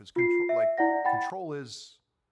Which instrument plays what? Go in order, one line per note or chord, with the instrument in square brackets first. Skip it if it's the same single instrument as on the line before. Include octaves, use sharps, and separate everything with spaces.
[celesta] F4 C7
E5
E4 D5 F#5 A#6
F#5 G5 B5 A6